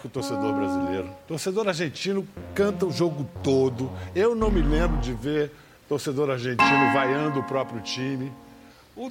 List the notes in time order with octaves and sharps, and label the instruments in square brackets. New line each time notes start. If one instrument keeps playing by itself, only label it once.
[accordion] C#4
[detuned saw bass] F2
F3
F#2
[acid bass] F1 [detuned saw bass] A#3
[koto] A#3 C#4 [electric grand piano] C6 E7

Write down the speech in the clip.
que o torcedor brasileiro. Torcedor argentino canta o jogo todo. Eu não me lembro de ver torcedor argentino vaiando o próprio time. O